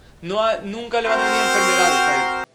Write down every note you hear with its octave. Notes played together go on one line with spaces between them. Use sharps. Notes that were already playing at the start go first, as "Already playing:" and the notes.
C4 F#4 A#4 C5